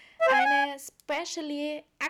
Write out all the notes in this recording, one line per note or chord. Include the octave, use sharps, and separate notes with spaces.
E5
C5
G#5
F#5
G#5